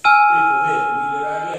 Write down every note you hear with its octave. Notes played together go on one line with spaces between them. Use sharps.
G#5 E6 F6 D#7